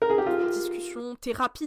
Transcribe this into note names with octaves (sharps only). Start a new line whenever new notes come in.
A#4
G#4
G4
F4